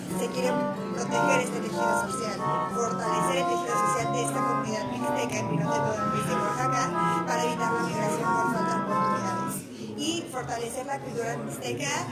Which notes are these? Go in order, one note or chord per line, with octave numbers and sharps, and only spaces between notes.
F#3 A3
F#3
D4 G4
G3
G3 A3
G3
D4 F4 A#4
F#3
G3 A3
D4 F4 A#4
C4
D#4 F#4 A4
G3 C4
F#3
F3 D#4 F#4 A4
F3
F4
G#4 C5
C#3 F4
G#4 C5
C3 G3
B2
A#3 D4
B2
A#2 G3
E3
B2 A#3 D4
C3
C4
E4 G#4
C#3 C4
F3
E4 G#4
F3
D#4
F#4 A#4
D#4
F#4 A#4
F#3 E4
G3
A4 C5
G3
E4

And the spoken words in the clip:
se quiere proteger este tejido social, fortalecer el tejido social de esta comunidad mixteca en Luis de Oaxaca para evitar la migración por falta de oportunidades y fortalecer la cultura mixteca,